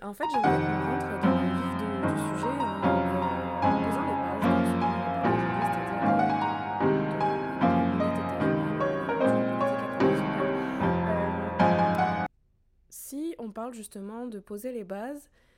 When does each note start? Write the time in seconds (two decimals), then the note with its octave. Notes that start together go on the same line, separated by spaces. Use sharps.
0.23 A#5
0.34 G#5
0.44 F2 C3 D#3 F#5
1.23 F#2 F3 C4
2.03 F#1 F#2 D#3 G#3
2.43 A#5
2.60 A#5
2.83 F2 C3 F#3 C#4 F4
3.22 A#5
3.62 F#1 F2 C#3 G#3 G#5
4.42 F#2 F3 A#3 C#4 F4
4.82 G#5
5.21 C2 A#2 F3 A#3
5.62 G#5
6.01 G#2 D#3 A#3 C#4
6.08 F5
6.19 F#5
6.30 G#5
6.42 A#5
6.80 C2 C3 D#3 G#3
7.21 G#5
7.61 F#2 C#3 F3 A#3
8.00 D#5
8.40 C#2 C3 D#3
8.80 C#5
9.09 A#4
9.20 A#2 G#3 C4 D#4 C5
9.60 C#5
10.00 C2 C3 D#3 G#3 C4
10.40 C#5
10.80 F1 F2 C3 F3
11.59 G#1 F#2 F3 G#3 D#4 G#5
11.79 G#5
11.98 F#5